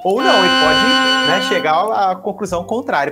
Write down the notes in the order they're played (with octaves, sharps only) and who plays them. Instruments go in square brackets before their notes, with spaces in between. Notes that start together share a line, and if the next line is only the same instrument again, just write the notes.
[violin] C4 F#6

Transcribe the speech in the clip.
Ou não, ele pode né, chegar à conclusão contrária.